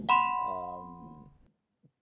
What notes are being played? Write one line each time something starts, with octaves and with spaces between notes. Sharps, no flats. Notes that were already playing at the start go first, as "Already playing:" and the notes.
F#5 B5 C6